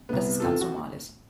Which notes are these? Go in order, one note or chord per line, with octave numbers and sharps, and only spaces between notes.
C2 B3
C4 F4 A4
F#4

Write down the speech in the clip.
Und das ist ganz normal ist.